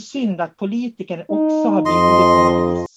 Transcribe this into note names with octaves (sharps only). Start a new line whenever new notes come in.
D#4
F2 D#5 C6